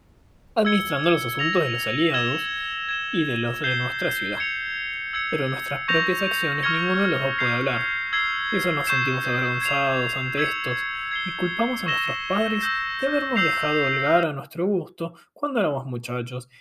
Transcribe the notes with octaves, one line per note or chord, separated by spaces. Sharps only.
E6 G#6 C#7 G7
E6 A#6 F7
E6 G#6 E7 G7
G#6 E7 G7
G6 C7 G7
G#6 C#7 F7
E6 G#6 C#7
C#6 G6 A#6 F7
C#6 F6 G#6 C#7 G7
G6 C7 F7
E6 G#6 C7 G7
C#6 G6 C7 E7
G#6 C7 F7
E6 G#6 C#7
G#6 C7 G7
C#6 E6 A#6 E7 G7
E6 G6 A#6
E6 G6 C7 F7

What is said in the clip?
administrando los asuntos de los aliados y de los de nuestra ciudad. Pero nuestras propias acciones ninguno de los dos puede hablar. De eso nos sentimos avergonzados ante estos y culpamos a nuestros padres de habernos dejado holgar a nuestro gusto cuando éramos muchachos,